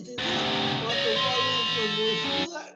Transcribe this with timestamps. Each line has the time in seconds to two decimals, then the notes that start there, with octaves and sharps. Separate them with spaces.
0.19 D2 C3
0.90 C#5 D#5
1.16 A4 C6
2.24 F#3 C#4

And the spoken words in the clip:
situ waktu Paulus menulis surat